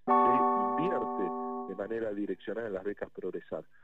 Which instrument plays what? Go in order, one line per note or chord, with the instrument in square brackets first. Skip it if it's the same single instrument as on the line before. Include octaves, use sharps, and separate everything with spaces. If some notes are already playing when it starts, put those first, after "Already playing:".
[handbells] B3 G4 D5 F#5 A5 C#6